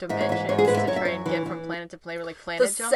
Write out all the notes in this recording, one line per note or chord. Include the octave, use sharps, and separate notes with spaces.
G#2 E5
C#5
E3 E5
G#2 C#5
G#4
G#2 B4
E5
F#2 C#5
E5
F#2 C#5
E3
E3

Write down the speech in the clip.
dimensions to try and get from planet to planet, like The planet jumping.